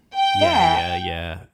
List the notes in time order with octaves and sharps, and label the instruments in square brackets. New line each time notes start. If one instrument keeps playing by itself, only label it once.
[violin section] G5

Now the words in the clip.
Yeah, yeah, Yeah.